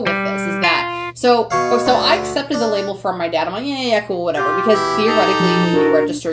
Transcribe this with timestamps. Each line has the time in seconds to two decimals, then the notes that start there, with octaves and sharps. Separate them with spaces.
0.07 G3
0.64 F4
1.51 B2 C#5 F5
1.86 D2 D3
2.54 D4
4.37 F4 G4 G6
4.73 B2 E3 E4
5.07 D#4 A4
5.40 F3
5.73 D4 F#4 A#4